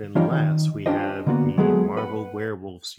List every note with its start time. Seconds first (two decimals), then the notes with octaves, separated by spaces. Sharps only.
0.15 E3 F3 G3 C#4 D#4 F4
0.30 D#3
0.86 C#4 D4 F4 G4 C5 D#5
1.27 D3 A#3 B3 F#4
1.58 F#3 G#3 A3 B3 G#4
1.97 B4 F#5